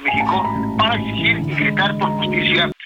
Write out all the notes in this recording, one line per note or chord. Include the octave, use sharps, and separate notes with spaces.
G#5
A1
A5
G#2 A#5
B5
A1
G#2
A1
E3
D3
G#3
G#3
G#3 A#5
D2
D2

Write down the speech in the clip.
México para exigir y gritar por justicia